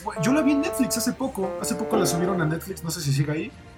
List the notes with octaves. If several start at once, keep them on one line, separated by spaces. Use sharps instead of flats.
A3
F3
D3
C4 F4 G4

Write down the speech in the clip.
yo la vi en Netflix hace poco. Hace poco la subieron a Netflix, no sé si sigue ahí.